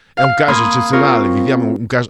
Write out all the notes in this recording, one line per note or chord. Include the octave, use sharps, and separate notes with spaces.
F5 F6
A#3 B5 C6 D#6 G#6
C4 F4 A#4 C#5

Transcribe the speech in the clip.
è un caso eccezionale, viviamo un caso...